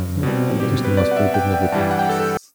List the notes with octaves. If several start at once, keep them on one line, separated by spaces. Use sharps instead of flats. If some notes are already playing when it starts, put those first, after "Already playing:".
Already playing: G2
B2 G3 C4
G4
B4
D5
F#5
E5
G5
G5
G2 E3 G3 A5
G5
F#5
G5
A4
A4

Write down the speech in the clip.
nie. No, nie, nie. Zresztą nas tutaj pewnie wytną z